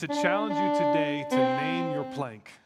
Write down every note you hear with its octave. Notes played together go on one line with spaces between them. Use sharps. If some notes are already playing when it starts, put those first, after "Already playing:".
D4
D4
C4